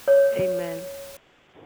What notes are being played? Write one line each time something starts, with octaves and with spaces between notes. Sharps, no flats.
C#5